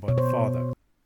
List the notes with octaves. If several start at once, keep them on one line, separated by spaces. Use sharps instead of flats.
B2 C#5
C5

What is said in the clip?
by the Father.